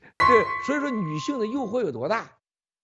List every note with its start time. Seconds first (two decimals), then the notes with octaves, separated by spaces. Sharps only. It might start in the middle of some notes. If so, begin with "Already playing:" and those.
0.20 C6 C#6 B6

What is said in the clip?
这，所以说女性的诱惑有多大？